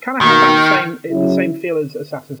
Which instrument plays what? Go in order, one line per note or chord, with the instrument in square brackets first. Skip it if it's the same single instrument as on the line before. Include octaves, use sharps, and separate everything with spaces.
[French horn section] B2 A#3 D#4 F#4 [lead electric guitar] D#3
[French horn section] C#3 F#3 C#4 E4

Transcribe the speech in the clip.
kind of had that same it, the same feel as Assassin's